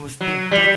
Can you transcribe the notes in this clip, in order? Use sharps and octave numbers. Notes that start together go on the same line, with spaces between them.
F#3
G3